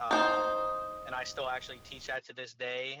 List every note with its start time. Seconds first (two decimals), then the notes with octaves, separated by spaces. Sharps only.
0.11 D#4 C5